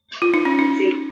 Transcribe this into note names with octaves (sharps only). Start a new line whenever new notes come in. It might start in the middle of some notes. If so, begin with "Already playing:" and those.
F4
D#4
C#4
D#4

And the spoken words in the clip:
Sí,